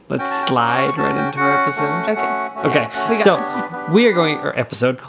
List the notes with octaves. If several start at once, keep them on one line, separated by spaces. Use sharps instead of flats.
C#4 F#4 G5
A5
G5
C#4 F#4
D6
C#6
C#6
C#4 F#4 A5
G5
C#4 F#4 F#5
A3 C#4 F#4
A3 C#4 F#4
A3 C#4 F#4
A3 C#4 F#4 F#5
C#5
D5
B3 D4 G4 C#5
B4
B3 D4 G4 B4
B3 D4 G4